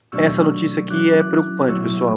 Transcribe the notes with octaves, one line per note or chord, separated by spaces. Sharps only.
B2 F#3 A3 D4 C#6 E6
F#3 C#4 E4 D6 F#6
B2 F#3 A3 E4 C#6 E6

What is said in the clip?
essa notícia aqui é preocupante, pessoal.